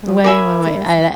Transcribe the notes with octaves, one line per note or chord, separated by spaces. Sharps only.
A#4 E5 G#5 B5 D6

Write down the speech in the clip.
oui, oui, oui. Elle, ça.